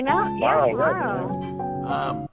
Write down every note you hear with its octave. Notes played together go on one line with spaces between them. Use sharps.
C#2 A5
G#3
C#2
B2
C#2
F#3
B3
C#3
F#2 G#5
F#3
B3 G5
C#3
D2 F5
D#3